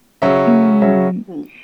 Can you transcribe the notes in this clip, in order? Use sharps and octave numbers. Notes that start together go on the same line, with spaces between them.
C#3 F#3 C#4 E5
C#3 F#3 C#4 E5